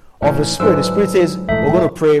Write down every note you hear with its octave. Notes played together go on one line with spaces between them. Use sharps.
A2 E3 C#4 D#4
G#2 D3 E3 F#3 E6
A#1 G#2 E3 A3 D#4 E5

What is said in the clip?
of the spirit. The spirit says, We're going to pray.